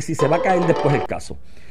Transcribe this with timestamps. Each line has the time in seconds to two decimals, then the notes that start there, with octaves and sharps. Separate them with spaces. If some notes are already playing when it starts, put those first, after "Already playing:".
0.19 B4 C5
0.33 C#5
0.50 F#3
0.62 E3 A3
0.76 G4 D5
0.90 F#3 A4